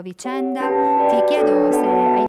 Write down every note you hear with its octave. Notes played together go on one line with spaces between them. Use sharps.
G4 C#5 F#5
C#4 G4 B4 F#5 A5
F#4 B4 D5 G5
D4 A4 C#5 G5
B3 F#4 B4 F#5 A5
F#4 B4 E5